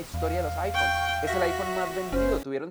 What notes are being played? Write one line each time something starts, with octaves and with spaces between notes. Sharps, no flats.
E2 F5
G5 C#6 G6
F#4 E5 A#6 B6
F#1 C#4 C5